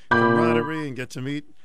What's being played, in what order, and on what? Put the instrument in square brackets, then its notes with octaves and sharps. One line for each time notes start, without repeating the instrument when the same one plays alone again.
[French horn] A#2 [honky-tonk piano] B5 D6 G6